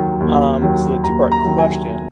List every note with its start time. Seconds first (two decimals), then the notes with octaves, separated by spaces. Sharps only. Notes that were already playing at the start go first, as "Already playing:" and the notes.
Already playing: D#2 D#3 F#3
0.20 D#2
0.62 D#3 F#3
1.04 D#2 A#5
1.32 A#5
1.44 D#3 F#3
1.58 G#5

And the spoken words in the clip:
Um, this is a two-part question.